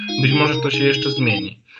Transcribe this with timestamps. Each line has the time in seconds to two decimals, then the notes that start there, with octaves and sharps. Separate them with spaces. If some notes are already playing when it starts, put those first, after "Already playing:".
Already playing: G#3
0.08 D#4 F4 F5
0.31 C3 G4 G5
0.52 C3 A#4 A#5
0.73 D#4 G#4 G#5
0.96 D#4
1.17 D#4
1.30 G5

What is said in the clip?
być może to się jeszcze zmieni.